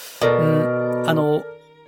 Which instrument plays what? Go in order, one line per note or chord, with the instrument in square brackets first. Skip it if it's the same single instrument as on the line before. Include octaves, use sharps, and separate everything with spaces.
[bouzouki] B2 [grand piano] A4 A#4 D5